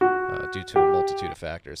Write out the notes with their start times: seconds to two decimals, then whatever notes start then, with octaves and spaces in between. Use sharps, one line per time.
0.01 F#4
0.76 G4